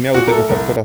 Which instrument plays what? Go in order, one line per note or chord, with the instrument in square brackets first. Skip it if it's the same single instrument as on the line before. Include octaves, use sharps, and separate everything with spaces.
[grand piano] A#2 F#4
A#4
A3 A4
C2 A#4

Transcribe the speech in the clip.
miały tego faktora